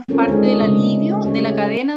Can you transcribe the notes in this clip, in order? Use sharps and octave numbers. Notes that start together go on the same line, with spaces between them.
C4 C#4 F4 A4 A#4 C#5
G#3 D4 D#4 G#4
C#3 G#3 A3
A3 C#4 G4 C#5